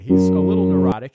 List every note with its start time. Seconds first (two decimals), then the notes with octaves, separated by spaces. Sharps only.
0.10 F#2